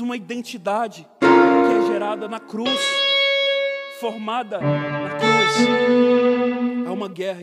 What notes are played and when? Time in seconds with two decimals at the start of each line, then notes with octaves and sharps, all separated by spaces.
1.22 C#4 F4 A4 A#4 F5
2.66 C#5
4.61 D3
5.18 A4
5.54 B3